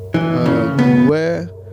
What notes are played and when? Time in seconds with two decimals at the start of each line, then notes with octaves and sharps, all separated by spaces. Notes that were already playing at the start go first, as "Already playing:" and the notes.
0.14 E3
0.46 C#3
0.79 B3